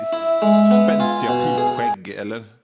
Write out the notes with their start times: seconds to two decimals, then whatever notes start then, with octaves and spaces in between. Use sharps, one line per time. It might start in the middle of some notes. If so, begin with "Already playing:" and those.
Already playing: E5
0.13 E4
0.42 G#3
0.71 B3
1.00 F4 G#5
1.29 B2
1.58 G#4